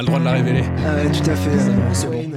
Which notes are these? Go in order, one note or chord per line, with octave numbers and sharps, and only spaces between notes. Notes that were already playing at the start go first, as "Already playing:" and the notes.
E3
C3
F2
F2
D3
F#2
G3
F#2